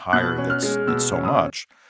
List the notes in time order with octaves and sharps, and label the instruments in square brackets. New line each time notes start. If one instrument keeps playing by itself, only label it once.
[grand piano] B2 F#6
C#4
F6
G#3
B2 E6
C#4
D#6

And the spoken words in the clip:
hire that's that's so much